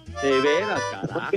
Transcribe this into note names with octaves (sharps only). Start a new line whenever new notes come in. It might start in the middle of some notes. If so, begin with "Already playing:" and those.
D5 F5
C5 E5
B4 D5
A4 C5
B4 D5